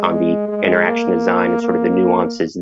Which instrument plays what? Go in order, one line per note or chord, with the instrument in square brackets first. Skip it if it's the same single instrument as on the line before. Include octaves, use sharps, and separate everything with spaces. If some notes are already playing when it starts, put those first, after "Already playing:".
Already playing: [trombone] G#3
G#3
A#3
A#3